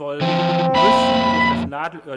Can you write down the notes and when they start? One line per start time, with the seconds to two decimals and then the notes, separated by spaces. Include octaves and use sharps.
0.21 E3 F3 C4
0.75 F2 A#3 E5 B5